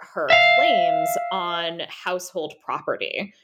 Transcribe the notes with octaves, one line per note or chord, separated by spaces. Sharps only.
E5 F5